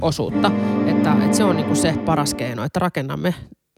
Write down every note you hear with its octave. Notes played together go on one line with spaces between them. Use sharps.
G#2 B2 G#3 A#3 D4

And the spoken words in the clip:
osuutta. Että, että se on niin kuin se paras keino, että rakennamme,